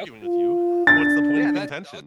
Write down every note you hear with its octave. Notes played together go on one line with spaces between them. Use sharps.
F4
D4 A6